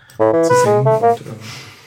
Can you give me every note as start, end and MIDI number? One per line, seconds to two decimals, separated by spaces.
0.20 0.29 45
0.33 0.49 52
0.49 0.64 71
0.66 0.78 56
0.86 0.96 57
1.02 1.11 58